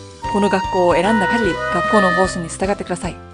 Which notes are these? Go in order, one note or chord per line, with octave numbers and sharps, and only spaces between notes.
A#5
B4 A#5
D#5
D5